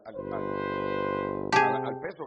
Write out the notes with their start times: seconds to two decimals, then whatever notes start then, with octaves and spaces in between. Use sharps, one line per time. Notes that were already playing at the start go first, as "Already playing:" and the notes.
0.16 G1 B4 C5
1.52 C3 G4 G#4 A5